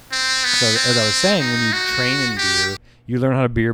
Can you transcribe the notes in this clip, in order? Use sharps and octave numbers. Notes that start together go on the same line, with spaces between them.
C4
B3
C4
D#4
F#4
G4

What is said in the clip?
Because as I was saying, when you train in beer, you learn how to beer